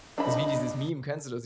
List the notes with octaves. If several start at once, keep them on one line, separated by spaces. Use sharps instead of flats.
D4 D#5 B5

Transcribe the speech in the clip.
Das ist wie dieses Meme, kennst du das?